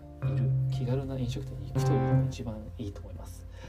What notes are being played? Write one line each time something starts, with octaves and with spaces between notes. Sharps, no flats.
C3
C3